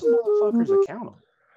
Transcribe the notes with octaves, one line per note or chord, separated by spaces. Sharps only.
A#4
G#4
A#3
G4